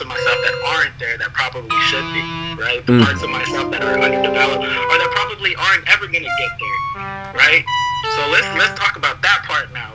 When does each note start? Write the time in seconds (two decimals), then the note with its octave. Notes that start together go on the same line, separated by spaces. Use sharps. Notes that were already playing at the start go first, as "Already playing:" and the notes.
0.12 B4 C5 F6
1.70 E3 D#6
3.16 D2 E3 C6
3.47 F#3 D#4 F4
3.79 G3 C4 G4 G#4
4.76 B4
6.24 F5
6.59 C#6
6.93 G3
7.32 C4
7.68 B5
8.02 A4
8.39 G3